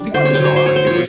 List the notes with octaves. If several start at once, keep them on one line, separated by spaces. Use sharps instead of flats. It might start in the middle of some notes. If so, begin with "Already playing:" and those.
Already playing: G3 D4
D3 C5
C#5
F#3 C5
C#5
C5
A3 C#5
C5
F3 C#5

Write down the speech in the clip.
tem uma grana lá. Depois